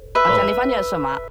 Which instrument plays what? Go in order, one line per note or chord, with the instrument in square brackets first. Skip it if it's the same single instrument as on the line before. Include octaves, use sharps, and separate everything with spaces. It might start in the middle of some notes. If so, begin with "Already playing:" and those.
[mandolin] B4 E5